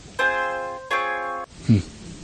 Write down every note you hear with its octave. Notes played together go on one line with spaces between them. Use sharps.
C4 F4 G#4 C5
C4 F4 G#4 C#5